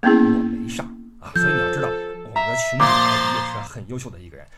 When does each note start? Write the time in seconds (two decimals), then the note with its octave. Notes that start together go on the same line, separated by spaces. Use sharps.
0.03 A#3 B3 C#4 E4 G#4
1.36 F3 A4 G6
2.36 E5 A#5
2.80 A#2 F3 A#5 C6 D6 A6